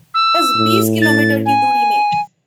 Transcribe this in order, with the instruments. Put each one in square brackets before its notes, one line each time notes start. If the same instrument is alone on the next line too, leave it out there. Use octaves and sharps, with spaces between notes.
[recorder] E6
[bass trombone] A2
[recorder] A6
G#5